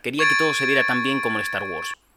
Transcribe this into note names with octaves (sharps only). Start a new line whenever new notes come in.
C#6 G#6 A6 D7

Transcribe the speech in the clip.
Quería que todo se viera tan bien como en Star Wars.